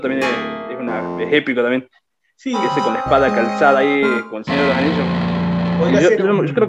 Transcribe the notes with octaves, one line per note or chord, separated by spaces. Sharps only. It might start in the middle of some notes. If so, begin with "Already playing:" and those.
D1
A3 A#3 G#4
F2
C4 C#4 B5 D#6
C2 D#5
G#3
G#3 A3 C#4 D#4 F6
F2 F3 A3 A#3 E5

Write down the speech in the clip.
también es, es, una, es épico también. Sí, ese con la espada calzada ahí, con el Señor de los Anillos. Yo, yo, creo